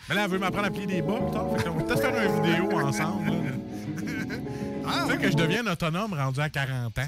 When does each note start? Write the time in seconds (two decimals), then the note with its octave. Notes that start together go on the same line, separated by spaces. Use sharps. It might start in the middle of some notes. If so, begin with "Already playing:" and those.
0.16 E4
0.32 A3
0.47 B1
0.61 G#3
0.76 G#3
0.92 A2
1.05 F#3
1.20 D#2
1.35 F#3
1.50 A3
1.65 A3
1.80 E4
1.95 A2
2.09 A2
2.24 G#3
2.38 G#4
2.54 E4
2.68 G#4
2.83 G#3
2.98 G#2
3.13 G#2
3.27 B1
3.42 B1
3.57 B1
3.72 G#2
3.87 D#3
4.02 A1
4.17 B2
4.31 C#2
4.45 G#3
4.61 F#2
4.76 G#1
4.90 C#3
5.05 E3
5.20 C#3
5.34 A3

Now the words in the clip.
Mais là, elle veut m'apprendre à plier des bas, putain. Fait qu'on va peut-être faire une vidéo ensemble. Là, de- Ah, ouais. que je devienne autonome rendu à 40 ans.